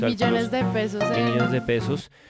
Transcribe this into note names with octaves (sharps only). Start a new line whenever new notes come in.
A#2 F#3 F5
A#2 F#3
C3 F3 D#5
D5
D#5
C3 F3 F5
A2 F#3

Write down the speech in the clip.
cálculos. millones de pesos mil en... millones de pesos.